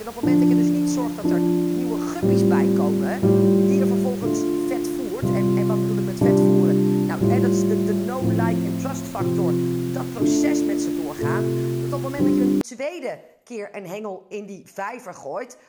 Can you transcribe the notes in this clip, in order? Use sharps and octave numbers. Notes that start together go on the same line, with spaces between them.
D3 F3 D4
F3 D4 F4
A2 G3 C4 F4
A2 G3 F4
D3 A3 F4
C3 G3 F4
C3 G3 D4 F4
A2 G3 F4
A2 F3 C4
C3 F3 C4 F4
D3 A3 D4 F4
C3 A3 F4
D3 G3 C4 F4